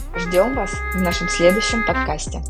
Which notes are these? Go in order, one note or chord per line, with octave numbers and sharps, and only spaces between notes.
A#4
G#4
C4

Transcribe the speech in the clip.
Ждем вас в нашем следующем подкасте.